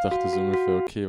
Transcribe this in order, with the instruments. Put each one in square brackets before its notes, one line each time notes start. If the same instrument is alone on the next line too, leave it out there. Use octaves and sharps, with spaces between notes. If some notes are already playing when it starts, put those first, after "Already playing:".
Already playing: [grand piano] F5
[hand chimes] F#4
F#4
F#4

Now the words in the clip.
dachte so ungefähr, okay,